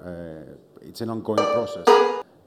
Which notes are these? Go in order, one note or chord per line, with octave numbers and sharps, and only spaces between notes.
D5
G#4 A#4 B4